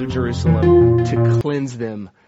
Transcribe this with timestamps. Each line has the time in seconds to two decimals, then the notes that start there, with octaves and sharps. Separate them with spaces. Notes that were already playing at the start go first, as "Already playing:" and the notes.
Already playing: C3
0.10 F2
0.28 F2
0.46 E3
0.62 F4
0.81 A#2
0.98 F4
1.16 A#2